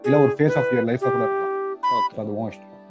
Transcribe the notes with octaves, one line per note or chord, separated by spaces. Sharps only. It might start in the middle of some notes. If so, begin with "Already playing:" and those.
G#4
B4
G4
B5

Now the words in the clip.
இல்ல ஒரு ஃபேஸ் ஆஃப் யர் லைஃபா கூட இருக்கலாம். அது உன் இஷ்டம்.